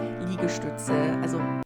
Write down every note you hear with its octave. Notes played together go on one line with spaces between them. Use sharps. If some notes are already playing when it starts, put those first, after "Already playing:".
Already playing: A#2 A3 D4
A#2 A3 D4
C3 G3 C4 E4
C3 G3 C4 E4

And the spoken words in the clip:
Liegestütze, also